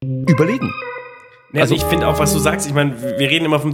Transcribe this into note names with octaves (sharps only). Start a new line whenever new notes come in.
C3
C5
D#6
B4
D#2 D#3 G#4 D5
G3
C#5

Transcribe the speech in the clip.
überlegen. Ja, Also- also ich finde auch, was du sagst, ich meine, wir reden immer vom